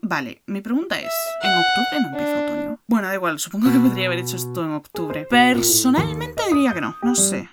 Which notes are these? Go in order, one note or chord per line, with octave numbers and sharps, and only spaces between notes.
E5
F#5
D4
B2
G#4
C5
B2
A#2
A2
D#2
D#5
D#6
G6
G4
G3